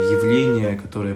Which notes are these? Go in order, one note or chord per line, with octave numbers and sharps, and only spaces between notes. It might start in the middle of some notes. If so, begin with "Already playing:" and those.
Already playing: A#4
C5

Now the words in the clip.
явление, которое